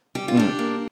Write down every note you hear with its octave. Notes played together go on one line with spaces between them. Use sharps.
G3 G4
F4
D4 G4
A#3